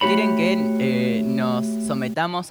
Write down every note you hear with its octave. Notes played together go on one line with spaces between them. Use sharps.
A3 F#4 G4 C#5 B5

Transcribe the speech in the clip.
quieren que eh, nos sometamos